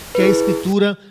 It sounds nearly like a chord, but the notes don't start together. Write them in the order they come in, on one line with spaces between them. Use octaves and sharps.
B4 E4 G#4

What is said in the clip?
que a Escritura